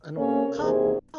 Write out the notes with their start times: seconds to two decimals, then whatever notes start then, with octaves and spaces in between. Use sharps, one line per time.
0.17 C3 A#3 C#4 A4 A#4 C#5
0.60 E2 C3 D#3 A#3 G#4 C5